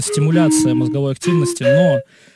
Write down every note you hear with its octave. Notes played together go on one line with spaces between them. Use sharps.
G#4
D#4
F4
C#5